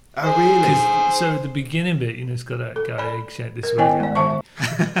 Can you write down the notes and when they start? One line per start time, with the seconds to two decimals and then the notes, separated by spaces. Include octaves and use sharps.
0.24 G#4 C5
2.76 A4
2.98 D5 B5
3.63 A#4
3.78 D#3 B3 E4 D#5 G5 G#5
4.00 G#3 D5
4.15 D#3 E5 A5 C#6